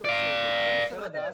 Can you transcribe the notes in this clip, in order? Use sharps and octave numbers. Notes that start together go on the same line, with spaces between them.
D5 F5